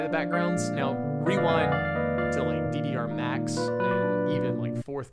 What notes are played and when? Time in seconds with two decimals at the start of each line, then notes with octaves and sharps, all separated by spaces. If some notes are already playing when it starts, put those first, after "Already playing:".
Already playing: D4 D5 F5
0.11 F3
0.33 G#3 D5 F5
0.57 A#2
0.79 B3
1.03 D3
1.26 G#3 B4 D#5
1.37 D5 F5
1.48 F2 F5 G#5
1.61 D#5 F#5
1.72 D#3 D5 F5
1.85 F5
1.95 A#3 B4 D#5
2.18 F4 D5 F5
2.41 D#3
2.65 A#2
2.88 G#3
3.11 D#4
3.33 A#2
3.57 F4 B4
3.68 D5
3.79 F#3 B4
3.91 D5
4.03 D4
4.26 B2
4.49 A#2